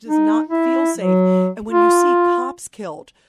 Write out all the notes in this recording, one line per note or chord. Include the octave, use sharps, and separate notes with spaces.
D#4
E4
F#3
F4